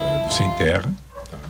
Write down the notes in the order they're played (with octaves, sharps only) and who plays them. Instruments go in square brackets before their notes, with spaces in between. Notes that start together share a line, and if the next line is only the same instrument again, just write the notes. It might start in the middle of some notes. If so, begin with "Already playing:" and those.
Already playing: [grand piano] F2 C3 F3 [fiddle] E4
[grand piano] F2 C3 F3 [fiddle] F4